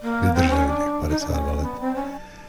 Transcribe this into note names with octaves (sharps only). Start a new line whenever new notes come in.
A#3
C4
C#4
D4
D#4
D4
C#4
B3
C4
C#4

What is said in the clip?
vydrželi těch 52 let.